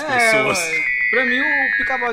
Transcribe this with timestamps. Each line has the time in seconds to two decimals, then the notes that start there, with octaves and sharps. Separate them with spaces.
0.18 C#7
0.32 D7
0.47 D#7
0.60 D7
0.73 C7
0.86 B6
1.01 B6
1.14 A#6
1.28 A6
1.41 G#6
1.52 A6
1.62 A#6
1.73 G#6
1.82 F#6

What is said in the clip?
é, pessoas. Ué. Pra mim, o pica-pau